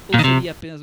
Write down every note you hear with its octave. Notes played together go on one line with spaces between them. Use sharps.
A#2
D#3
C3